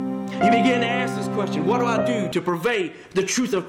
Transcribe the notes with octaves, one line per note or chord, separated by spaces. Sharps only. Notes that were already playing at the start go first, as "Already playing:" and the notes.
Already playing: C3 G3 C4
F5
D#5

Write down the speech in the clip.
You begin to ask this question What do I do to purvey the truth of